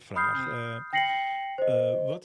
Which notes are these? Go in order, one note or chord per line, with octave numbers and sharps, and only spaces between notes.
B5 D#6 F6 G6 C7
G5 A#6 C7 C#7 F#7
C5 D#5